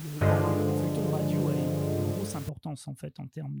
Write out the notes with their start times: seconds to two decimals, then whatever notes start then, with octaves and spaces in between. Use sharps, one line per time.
0.21 G2 D3 F3 G#3